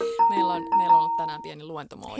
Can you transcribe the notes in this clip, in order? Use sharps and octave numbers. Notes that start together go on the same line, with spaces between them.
A#4
A#5
E4
E4
A#5
A#5